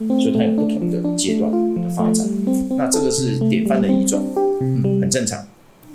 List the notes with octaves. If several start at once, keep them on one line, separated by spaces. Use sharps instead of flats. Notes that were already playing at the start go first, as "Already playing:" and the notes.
Already playing: A3
C4
A3
D4
F3
D4
A3
F4
F3
A3
G3
C4
C4
A4
C3
A3
G3
C4
D4
G4
C3
G3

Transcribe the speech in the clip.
所以它有不同的阶段的发展。那这个是典范的移转，嗯，很正常。